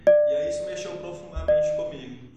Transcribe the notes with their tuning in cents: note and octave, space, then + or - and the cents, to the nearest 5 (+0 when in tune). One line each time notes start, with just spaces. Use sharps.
D5 +20
D5 +45